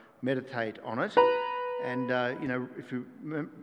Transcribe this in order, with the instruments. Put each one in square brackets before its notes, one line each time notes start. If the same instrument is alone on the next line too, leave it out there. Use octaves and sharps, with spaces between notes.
[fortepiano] B4 A#5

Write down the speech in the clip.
meditate on it. And, uh, you know, if you